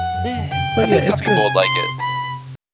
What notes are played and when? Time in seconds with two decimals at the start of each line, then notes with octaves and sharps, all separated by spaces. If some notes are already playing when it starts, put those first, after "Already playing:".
Already playing: F2 F#5
0.14 F#2
0.37 D3
0.44 C#3
0.52 C3 G5
0.89 C#3
1.20 C#3
1.26 C3 G#5
1.63 C6
2.00 B5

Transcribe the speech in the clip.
Eh, But I think yeah, some it's people good. would like it.